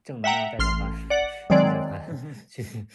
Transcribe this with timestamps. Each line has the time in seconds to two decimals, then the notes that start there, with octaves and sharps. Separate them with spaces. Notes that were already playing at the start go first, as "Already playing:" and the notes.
0.24 E5 F#5 G5 A#5
0.59 A1 C6 F6 C7
1.10 D5 F#5
1.50 D#3 F#3 G#3 C4 D5